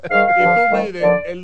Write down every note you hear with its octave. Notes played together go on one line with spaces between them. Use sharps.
G#2 D#3 G3 F5
F5
G2 D3 F3
F2 D#3 G3
D#2 D3 F3 D5